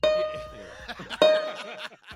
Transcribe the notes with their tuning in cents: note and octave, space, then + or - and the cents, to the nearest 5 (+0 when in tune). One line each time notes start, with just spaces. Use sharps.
D#5 -15
D#5 -5